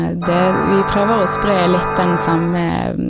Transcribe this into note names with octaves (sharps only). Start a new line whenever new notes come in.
F#2 A2 D3 G3 B3 D#6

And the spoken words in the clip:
det, vi prøver å spre litt den samme